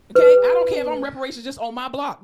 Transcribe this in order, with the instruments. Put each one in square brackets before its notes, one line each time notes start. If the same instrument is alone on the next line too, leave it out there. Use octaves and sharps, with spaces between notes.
[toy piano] B4